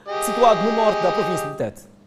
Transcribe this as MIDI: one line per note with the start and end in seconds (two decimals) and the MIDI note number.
0.08 1.61 67
0.08 1.61 68
0.08 1.61 75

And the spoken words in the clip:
situado no norte da província de Tete.